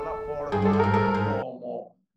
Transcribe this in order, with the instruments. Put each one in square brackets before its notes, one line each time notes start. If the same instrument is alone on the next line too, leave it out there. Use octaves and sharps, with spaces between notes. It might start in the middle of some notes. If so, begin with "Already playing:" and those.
Already playing: [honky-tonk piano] A4
[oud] G2 [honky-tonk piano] G#4
[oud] G2
[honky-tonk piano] A4
[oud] G2
[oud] G#2 [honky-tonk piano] A#4
[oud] A2 [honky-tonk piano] A#4
[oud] G#2